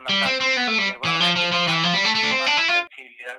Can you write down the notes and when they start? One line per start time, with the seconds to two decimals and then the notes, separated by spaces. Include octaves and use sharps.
0.09 G3
0.25 C4
0.41 C4
0.57 B3
0.67 A3
0.78 G3
1.05 E3
1.20 F3
1.36 F3
1.52 F3
1.68 E3
1.83 F3
1.94 G3
2.05 A3
2.15 A3
2.23 D4
2.31 C4
2.46 D4
2.57 E4
2.68 F4